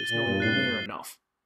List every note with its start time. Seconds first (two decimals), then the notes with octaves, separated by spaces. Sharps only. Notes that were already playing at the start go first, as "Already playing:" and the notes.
Already playing: A6 D#7 G7
0.09 A#2
0.24 G2
0.40 A2 F#6 A6 C7 G7
0.50 G2